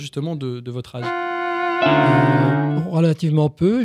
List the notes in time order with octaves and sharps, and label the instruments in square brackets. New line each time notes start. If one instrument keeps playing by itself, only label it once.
[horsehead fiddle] F4 F#5
[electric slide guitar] D3 E5 [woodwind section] C#4 D#4